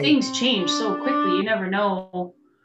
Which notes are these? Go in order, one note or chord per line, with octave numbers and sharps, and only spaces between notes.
C4
D4
D4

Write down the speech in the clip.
things change so quickly. You never know,